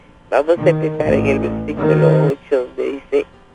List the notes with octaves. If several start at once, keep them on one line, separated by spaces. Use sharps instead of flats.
D#3
A1
D#3